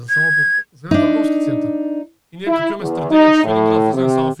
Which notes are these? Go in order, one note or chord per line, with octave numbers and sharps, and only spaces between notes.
G#6
D4 D#4
E4
E2
D#4
A2
C3